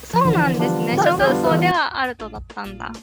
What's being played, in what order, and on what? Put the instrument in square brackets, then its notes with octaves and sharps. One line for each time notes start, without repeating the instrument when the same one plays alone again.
[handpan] F3
[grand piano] D3 [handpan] E3
[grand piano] G3 B3 D4 F4
D3
G3 B3 D4 F4
[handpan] E3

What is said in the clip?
そうなんですね。小学校ではアルトだったんだ。